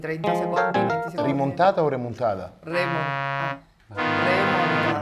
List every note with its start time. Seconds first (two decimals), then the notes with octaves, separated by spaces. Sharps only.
0.24 F3 G#3
0.56 A4 A#4 C#5 F5 G5
0.74 A#2 G3 C4 G#5
0.90 A#4 F5
1.18 D4
2.71 C#3
3.97 D#3 B3 F4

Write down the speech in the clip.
30 secondi, 20 secondi. Rimontata o remontata? Remon- ah, Rimonta, remontata.